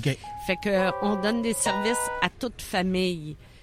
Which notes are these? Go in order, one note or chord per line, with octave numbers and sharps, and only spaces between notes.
G#5
G4 C5 C#5 B5
B4 D#5 G5 A#5 B5